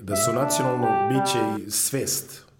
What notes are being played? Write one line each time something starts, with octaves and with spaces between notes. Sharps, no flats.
E5
D4
G4
G3